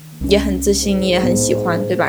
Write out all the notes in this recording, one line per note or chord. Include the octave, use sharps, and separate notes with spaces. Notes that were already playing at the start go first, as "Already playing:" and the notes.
C2 C#4
G#2
A2 B3